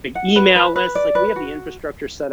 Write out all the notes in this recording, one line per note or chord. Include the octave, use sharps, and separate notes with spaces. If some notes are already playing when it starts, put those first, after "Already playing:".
F#5
B4
B4
B4
D5
B4
F#4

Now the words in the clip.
big email list. Like we have the infrastructure set